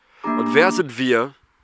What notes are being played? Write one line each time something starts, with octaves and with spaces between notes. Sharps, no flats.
A#3 D4 G4 A#5 D6
A#5 D6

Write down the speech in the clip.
Und wer sind wir?